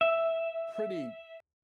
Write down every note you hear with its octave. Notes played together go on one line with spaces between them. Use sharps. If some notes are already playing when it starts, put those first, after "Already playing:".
E5